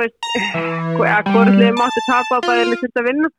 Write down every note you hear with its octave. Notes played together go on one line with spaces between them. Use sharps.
A#5
E3
G3
A5
F4